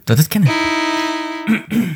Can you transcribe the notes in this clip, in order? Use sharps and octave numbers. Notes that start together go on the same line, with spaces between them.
D#4 E4